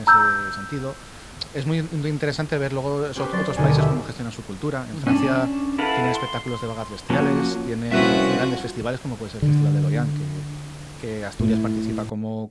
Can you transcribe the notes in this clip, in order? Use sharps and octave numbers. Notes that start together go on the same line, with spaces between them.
A#5 E6 G6
C4 C#4 G4 B4
F#3 D5 C6 A6
D#2 B2 D3 C#4 G#5 A5
G4 E5
C#4 D4
E4 A4 B4 F5 F#5
C6
F3 F#3 A#3 C#4 F#4
C2 F3 C#4 F#4 B4 E5
D3
A2